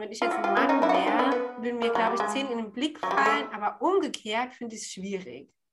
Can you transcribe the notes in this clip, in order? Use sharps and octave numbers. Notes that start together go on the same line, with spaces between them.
F4
E4 F#4
F4 G4
B3 C#4
C#4 D#4
D4 E4
F#4
D#4 F4
C4 D4
B3 C#4
B3
A#3
F#3
G3
G#3
F#3
G3
G#3
A3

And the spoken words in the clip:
Wenn ich jetzt ein Mann wäre, würden mir, glaube ich, zehn in den Blick fallen. Aber umgekehrt finde ich es schwierig.